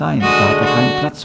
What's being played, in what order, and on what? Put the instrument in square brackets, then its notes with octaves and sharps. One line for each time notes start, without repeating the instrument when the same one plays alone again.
[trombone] D3 [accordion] G#3 [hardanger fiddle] F#4 D#5
[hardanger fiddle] F#4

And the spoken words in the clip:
rein, da hat er keinen Platz